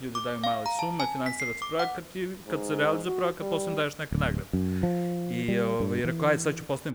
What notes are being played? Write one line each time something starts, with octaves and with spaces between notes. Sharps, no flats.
D6
F5
A#5
A5
G#5
B6
C7
D6
F#5
G#2
F#4
G3
D1
F#2
F3
G3
G2
E3